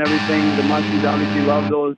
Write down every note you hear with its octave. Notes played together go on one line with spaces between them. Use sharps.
G#2 G3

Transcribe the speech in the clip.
everything, the muskies obviously love those